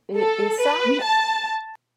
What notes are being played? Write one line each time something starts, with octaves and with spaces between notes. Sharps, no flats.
A4
B4
A5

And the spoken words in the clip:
Et, et, ça. Oui.